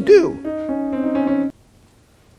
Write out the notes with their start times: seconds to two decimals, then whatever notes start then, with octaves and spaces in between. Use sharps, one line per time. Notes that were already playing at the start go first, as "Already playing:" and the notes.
Already playing: C#4
0.45 D#4
0.69 C#4
0.93 C4
1.04 D#4
1.15 C#4
1.27 C#4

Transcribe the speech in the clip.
do.